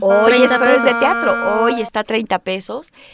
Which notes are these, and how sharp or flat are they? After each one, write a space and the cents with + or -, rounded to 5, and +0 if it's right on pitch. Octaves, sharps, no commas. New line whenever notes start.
A#3 +0 A#4 +0